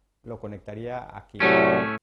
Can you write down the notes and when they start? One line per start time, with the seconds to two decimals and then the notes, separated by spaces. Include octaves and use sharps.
1.40 C2 A2 F#3 A3 C#4